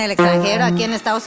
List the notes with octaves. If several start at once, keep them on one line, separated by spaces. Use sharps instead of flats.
F3